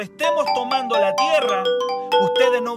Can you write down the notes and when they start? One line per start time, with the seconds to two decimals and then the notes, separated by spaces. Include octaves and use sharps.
0.23 D5 B5
0.46 G5 A5
0.71 G5
0.94 D5 A5
1.18 G5 C6
1.42 B4
1.49 D6
1.65 B4
1.81 C6
1.89 G5
2.12 B4 A5
2.36 B4
2.44 B5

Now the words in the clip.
estemos tomando la tierra, ustedes no